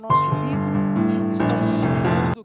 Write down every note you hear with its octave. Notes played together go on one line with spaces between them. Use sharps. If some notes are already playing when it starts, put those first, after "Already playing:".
G1 C6
G1
G2
G2
A2
A2
A#1
A2
F1
F2